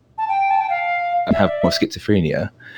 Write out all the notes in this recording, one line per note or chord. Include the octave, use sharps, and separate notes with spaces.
A5
G5
A5
G5
F5
E5
D5
E5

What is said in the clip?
and have more schizophrenia.